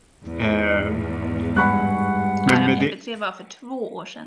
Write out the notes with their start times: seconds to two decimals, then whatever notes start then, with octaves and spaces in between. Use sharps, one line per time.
0.25 E2 G#2
1.56 G2 G#3 F#5 B5 C#6 F#6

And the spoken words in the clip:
Eh, men Men med det, MP3 var för två år sedan.